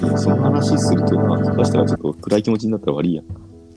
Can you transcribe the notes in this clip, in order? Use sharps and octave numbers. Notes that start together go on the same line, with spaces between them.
G#2 D3 G3 A3 B3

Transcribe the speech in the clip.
いや、その話するとな、坂下がちょっと暗い気持ちになったら悪いやん。